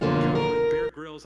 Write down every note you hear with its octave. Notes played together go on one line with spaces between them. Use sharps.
F#2 B2 D3 F3 A#3 F4
A#4